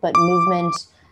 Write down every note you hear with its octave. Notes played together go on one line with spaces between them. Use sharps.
D6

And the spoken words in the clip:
but movement